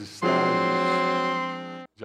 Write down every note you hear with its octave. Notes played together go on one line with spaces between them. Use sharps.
F3 F#3 G#3 C4 D4 C6